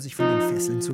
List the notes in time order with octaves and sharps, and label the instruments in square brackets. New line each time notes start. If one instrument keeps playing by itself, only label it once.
[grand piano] F3 [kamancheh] D#4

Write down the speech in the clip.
sich von den Fesseln zu